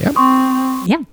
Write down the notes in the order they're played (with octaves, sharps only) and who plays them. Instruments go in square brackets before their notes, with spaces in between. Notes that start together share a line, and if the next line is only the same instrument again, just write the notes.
[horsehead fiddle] C4 [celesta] C6 C#6 D#6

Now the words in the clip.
Ja? Jā,